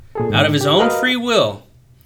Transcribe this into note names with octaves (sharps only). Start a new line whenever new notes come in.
A#2 G#4 A4
G#2 D#3
G4
F#4 A#4 B4 D#5 F5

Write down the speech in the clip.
out of his own free will,